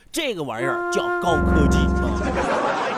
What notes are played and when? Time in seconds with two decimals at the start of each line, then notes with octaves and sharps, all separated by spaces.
0.59 F4
1.30 F1 C2